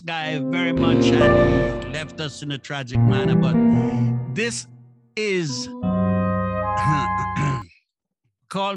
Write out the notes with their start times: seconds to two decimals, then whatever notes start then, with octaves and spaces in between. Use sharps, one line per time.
0.22 C3 C4
0.76 C#2 A#2 C#3
1.21 F#1 F2 D5
2.95 A#2
3.08 G3
3.25 E3
3.54 A#3
3.73 B2
5.49 B3
5.83 C#2 G2 F#3 C5 D#5
6.63 G#5 C6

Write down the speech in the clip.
guy very much, and he left us in a tragic manner. But this is call